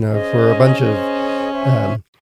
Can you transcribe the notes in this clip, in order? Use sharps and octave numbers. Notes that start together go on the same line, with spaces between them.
C#4 G#4 C5 D#5
G#4 C5 D#5
C5 E5 G#5 C#6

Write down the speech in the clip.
know, for a bunch of, um,